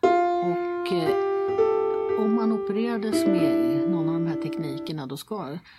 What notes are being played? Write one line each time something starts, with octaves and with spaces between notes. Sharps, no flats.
F4
G4
G4
A4
G4
E4
D4
E4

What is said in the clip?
Och eh, om man opererades med någon av de här teknikerna då, ska,